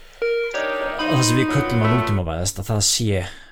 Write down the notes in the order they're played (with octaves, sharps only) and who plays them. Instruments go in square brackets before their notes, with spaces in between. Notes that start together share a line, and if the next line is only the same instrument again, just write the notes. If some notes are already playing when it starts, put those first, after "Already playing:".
[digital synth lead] A#4
[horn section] D4 D#4 [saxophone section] G4 A#4 D5 [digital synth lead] C#5
[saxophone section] D#4 [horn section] C5 [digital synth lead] B5
[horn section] A#2 F#3 B3
[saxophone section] A3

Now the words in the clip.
að það sem við köllum að nútímavæðast að það sé